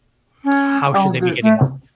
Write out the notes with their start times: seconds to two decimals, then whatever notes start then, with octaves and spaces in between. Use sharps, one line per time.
0.44 C#4
1.42 A3